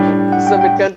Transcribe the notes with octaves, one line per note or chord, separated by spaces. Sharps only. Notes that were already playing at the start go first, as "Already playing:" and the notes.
Already playing: A2 G3 D4 G5
F#5
G5
G5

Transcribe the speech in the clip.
meu Deus. Os americanos